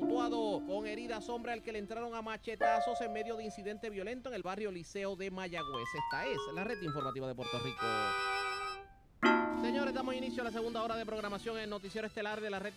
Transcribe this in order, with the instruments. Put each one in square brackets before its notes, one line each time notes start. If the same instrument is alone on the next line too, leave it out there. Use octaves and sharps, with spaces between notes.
[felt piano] D4 E4 F4
[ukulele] C#5 D5 E5 F5
[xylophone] D6
C6
B6
A#5
F#6
G#4
C#6
D#7
G#6
E6
D#6
[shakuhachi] A#4 [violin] G#5 D6
[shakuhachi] G4 [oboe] B4 [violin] G5 E7 [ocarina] D#6
[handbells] A#3 C4 D#4 F4 F#4 A5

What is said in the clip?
Utuado. Con heridas hombre al que le entraron a machetazos en medio de incidente violento en el barrio Liceo de Esta es la red informativa de Puerto Rico. Señores, damos inicio a la segunda hora de programación en Noticiero Estelar de la red